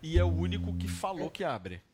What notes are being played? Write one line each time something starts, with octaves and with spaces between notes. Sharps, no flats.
F2